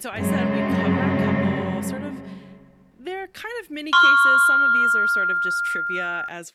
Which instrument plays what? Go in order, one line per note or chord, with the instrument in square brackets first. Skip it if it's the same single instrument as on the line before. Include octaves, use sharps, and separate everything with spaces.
[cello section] F#2 C#3 F#3 G#3 C4
[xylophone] C6 C#6 [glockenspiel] F6